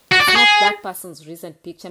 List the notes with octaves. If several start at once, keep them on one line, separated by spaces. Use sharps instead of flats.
F#4
D5
F#4
G#4